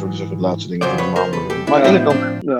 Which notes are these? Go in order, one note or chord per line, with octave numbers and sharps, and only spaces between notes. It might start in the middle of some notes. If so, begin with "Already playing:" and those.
Already playing: G#2 E3
F2 C#3 F#3 C5 D5
B4 C#5
A#4 C5
A4 B4
G4 A4
D4 E4
A2 F3 D4 E4
C4 D4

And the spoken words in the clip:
hoor. Dat is even het laatste ding dat we dan behandelen. Maar aan de ene kant Ja.